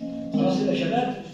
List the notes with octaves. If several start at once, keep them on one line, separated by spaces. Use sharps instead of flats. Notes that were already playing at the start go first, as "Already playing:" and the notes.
Already playing: F3 A#3 C#4 D#5
D#3 G#3 C4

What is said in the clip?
خلاص كده يا شباب؟